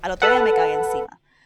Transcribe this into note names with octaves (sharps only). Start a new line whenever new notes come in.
A4 B4 F#5